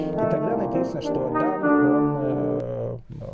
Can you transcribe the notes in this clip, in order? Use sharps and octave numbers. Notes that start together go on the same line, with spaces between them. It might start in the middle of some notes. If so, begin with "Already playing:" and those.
Already playing: F2 D#3
A3
C2 A#2
C4
D#2 D#3 D4
D#4
D2 D3 D4
D#2 D3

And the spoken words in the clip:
И тогда написано, что Адам, он э,